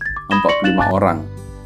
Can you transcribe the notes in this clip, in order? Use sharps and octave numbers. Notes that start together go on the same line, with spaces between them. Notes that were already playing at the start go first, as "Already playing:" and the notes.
G#6 A6
D6
B5 D#6 G#6 A#6 E7 G7
D5 C6 C#6 A#6 C#7 F#7
D#4 F5 F#6 A6 E7 F#7
F5 G#5 A5 D6 F#6 A6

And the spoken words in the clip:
orang